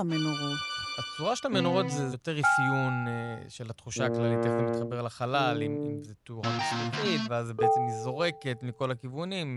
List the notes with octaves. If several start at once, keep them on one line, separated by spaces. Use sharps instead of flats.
D6 F#6
C3 B3 C4
G5 G#5 F6
A#2
D3
A#2
G5 A#5
A#2
D2
A3
A4 G5